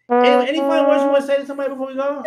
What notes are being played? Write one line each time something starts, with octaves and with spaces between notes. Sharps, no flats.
B3
C#4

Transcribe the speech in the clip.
any any final words you want to say to somebody before we go?